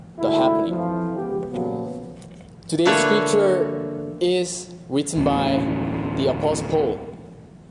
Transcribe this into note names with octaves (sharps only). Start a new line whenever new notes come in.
D2 G#2 D3 E4
F2 E3 F3
C#2 B3 G4
A#2 C#3 F3 F#3 B3
D3 A3 A#3 B4 C#5 D5
D1 A1 E2 C#4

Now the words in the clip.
the happening. Today's scripture is written by the Apostle Paul,